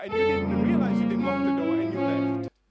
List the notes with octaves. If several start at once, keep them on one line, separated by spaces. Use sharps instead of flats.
F2 C#3 G3 A4
A#3
A#3
C#4
A2 F3 E4
C#4